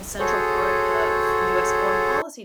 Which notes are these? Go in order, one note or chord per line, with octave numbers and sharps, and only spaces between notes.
F#4 G#4 A4 C5 C#5